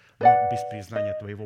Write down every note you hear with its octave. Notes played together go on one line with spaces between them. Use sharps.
B4 D5 F#5
D#5